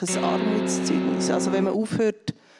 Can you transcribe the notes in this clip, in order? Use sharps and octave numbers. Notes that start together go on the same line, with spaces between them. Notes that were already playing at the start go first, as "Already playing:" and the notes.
F#3 C4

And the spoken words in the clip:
ein Armutszeugnis. Also wenn man aufhört,